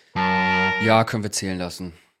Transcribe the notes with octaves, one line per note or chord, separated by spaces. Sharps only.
F#2 A#4 A5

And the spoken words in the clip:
Ja, können wir zählen lassen.